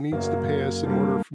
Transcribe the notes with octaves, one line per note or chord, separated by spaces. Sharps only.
F#2 C#3 F#3 A#3
D3 G3 A#3